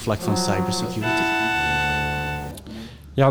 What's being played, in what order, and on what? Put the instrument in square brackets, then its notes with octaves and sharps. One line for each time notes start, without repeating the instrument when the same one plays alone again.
[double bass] F3 F#3
[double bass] E4 [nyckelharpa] F#5 A5
[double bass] D2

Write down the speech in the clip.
vlak van cybersecurity? Ja,